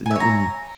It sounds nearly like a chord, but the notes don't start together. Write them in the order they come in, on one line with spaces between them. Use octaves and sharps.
G#5 E5 C#5 A#5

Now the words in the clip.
in der Uni.